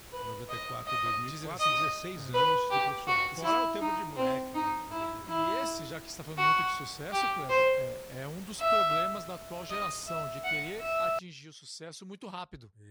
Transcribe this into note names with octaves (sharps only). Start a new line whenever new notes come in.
B4
D#5
D#5
D#5
B4
G4
F#4
E4
D#4
C4
D#4
E4
E4
F#4
G4
C5
E5
D#5
E5
F#5
E5